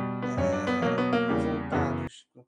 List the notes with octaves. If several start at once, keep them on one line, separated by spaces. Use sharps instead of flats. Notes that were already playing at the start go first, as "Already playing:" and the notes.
Already playing: B2 G3
B3
G2 F#3 C#4
D4
B3
B2 F#3 A#3
B3
A#3
E2 C#3 G3
F#2 C#3 E3 B3